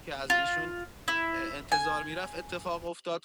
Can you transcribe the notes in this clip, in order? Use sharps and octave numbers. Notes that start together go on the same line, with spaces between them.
F4
E4
G#5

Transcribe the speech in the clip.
که از ایشون انتظار می‌رفت اتفاق افتاد.